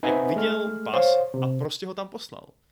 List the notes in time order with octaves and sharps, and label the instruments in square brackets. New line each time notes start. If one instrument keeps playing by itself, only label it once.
[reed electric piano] C4 D#4 B4 E5 F#5 G#5
G#3 A3 F6
C5 C#5 F5
C3